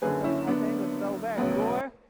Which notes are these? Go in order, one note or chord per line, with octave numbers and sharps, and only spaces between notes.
F#1 F#2 D3 G#4 B4
C#4 E4
B3 D4
E1 D2 C#3 F#3 B3